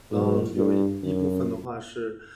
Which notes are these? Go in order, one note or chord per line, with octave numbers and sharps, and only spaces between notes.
G#2
G2
F#2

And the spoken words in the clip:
然后有一一部分的话是